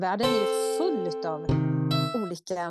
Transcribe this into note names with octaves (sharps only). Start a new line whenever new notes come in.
C4 A4
C3 D#3
E5